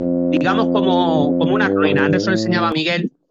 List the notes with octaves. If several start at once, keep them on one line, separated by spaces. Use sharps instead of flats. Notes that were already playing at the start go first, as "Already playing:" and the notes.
Already playing: F2
F2
F2
G2
A2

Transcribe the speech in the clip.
digamos, como, como una ruina. Antes eso enseñaba Miguel,